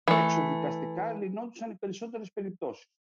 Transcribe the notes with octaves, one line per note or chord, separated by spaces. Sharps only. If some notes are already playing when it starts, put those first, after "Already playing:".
E3 A3